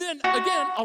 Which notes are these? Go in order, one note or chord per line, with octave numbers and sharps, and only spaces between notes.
F#4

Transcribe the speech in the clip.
then again, a